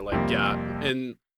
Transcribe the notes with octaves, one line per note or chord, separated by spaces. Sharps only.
F2 C3 G3 A#3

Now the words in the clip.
Like, yeah, in